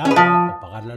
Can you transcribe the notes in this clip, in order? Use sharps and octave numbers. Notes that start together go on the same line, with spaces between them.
C#4
B4
F3